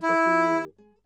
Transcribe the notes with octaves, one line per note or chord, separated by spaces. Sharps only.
E4